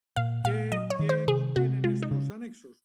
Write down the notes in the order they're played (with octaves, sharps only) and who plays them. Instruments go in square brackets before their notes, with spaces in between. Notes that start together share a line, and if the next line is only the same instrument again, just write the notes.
[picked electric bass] A#2 [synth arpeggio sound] F5
[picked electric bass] A#2 [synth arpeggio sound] F5
[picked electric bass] F#3 [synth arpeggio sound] D#5
[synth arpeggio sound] C#5
[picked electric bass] D#3
[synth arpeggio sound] C5
[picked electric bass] C3 [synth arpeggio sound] G#4
[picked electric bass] C3 [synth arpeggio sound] F#4
[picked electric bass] G#3 [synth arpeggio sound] F4
[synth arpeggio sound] D#4
[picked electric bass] C#3